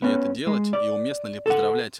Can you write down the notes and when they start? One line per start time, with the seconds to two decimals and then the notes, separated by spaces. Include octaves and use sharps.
0.02 B3 C#4
0.47 G#3
0.73 D5
1.46 A4 F#5